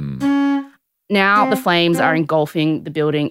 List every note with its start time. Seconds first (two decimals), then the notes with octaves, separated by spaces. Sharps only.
0.21 C#4
1.36 C4
1.93 C4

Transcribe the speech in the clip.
Mm. Now the flames are engulfing the building.